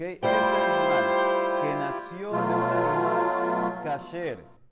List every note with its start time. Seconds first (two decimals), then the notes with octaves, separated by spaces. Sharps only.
0.23 G3 A3 E4 F4 G4 C5 G5
2.32 B2 F#3 A3 F4